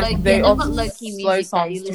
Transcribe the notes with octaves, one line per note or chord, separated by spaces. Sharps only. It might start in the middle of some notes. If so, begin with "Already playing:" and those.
Already playing: E1
D2 F3
A3
E1 C4
D4